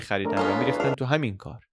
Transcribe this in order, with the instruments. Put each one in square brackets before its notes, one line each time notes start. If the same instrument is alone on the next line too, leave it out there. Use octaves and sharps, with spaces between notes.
[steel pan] A3 D4 A#4
[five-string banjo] B3 C#4 F4 [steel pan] A#4
[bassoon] E2
[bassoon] C#2 [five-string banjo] D4 F5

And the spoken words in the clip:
خریدن و می ریختن تو همین کار.